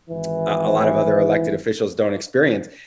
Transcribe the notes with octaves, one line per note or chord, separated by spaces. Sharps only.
G#1 E3